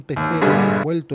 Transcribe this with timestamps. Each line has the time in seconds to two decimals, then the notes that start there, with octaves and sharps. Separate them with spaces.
0.16 D#2
0.41 G#1 G2 D3 G3 G#4